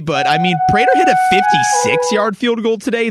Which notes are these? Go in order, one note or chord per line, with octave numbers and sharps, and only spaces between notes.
F#5
F#5
G#5
B4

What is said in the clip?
But I mean, Prater hit a 56 yard field goal today.